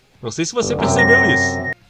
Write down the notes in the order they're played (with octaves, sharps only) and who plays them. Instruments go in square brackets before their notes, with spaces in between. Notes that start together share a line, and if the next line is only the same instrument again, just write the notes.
[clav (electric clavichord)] G1
F#2 C3
[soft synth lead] A#6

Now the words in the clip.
Não sei se você percebeu isso.